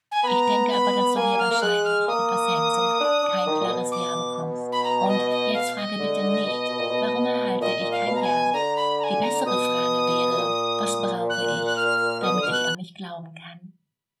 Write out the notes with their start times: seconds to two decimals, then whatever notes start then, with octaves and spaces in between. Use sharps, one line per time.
0.12 G#5
0.23 B3 A#5 B5
0.69 B5
1.16 A#3 G#5
1.39 F6
1.51 A#3
1.61 G#3 F#6
1.84 F6
2.08 A#3 D#6
3.00 D4
3.23 D4
3.47 D#3
3.61 A#2
3.69 B2
3.92 D6
4.72 B5
4.84 A#5
5.08 D#5
5.31 D#5
5.54 F5
5.76 D#5
5.99 D3
6.23 D3
6.46 B2
6.69 B2
6.79 A#2
6.89 B2
7.61 A#2 D#5
7.80 A#2
7.92 F5
8.07 B2
8.15 A#5
8.22 G#5
8.54 D3 A#5
8.77 B5
8.99 A#5
9.04 G#5
9.22 A#5
9.45 B2 D#6
10.32 B2
10.37 A#2
11.30 F#6
11.66 F#6
11.77 F6
12.21 B2 D#6
12.34 D3
12.42 B2 F6
12.52 F#6